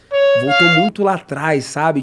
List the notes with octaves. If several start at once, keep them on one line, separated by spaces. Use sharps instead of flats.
C#5
F5